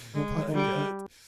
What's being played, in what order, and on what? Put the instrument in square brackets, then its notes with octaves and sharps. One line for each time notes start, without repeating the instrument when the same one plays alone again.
[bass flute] D3 [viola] G#3
[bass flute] D#3
D#3
[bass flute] D3 [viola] G3
[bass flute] D3